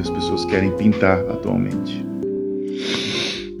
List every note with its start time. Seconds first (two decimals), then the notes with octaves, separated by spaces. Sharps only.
0.05 G#4
0.65 B4
1.29 E4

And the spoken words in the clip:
as pessoas querem pintar atualmente.